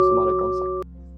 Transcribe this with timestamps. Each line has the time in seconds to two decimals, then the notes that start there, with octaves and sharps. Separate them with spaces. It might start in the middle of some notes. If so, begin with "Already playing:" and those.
Already playing: F#4 C#5 D6